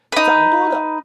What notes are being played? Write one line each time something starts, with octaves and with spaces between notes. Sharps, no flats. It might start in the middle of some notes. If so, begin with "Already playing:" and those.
D#4 B4